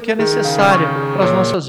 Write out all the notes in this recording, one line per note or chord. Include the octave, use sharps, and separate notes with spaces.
D#3 G#4
D#3
C#3 F5
C#3
C#6
G#4
A#2 C#5